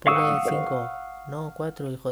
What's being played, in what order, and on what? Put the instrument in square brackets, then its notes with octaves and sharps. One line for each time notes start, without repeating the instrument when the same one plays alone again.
[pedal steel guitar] F5 F#5 C#6 D#6 E6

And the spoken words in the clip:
pero, cinco, no cuatro, hijo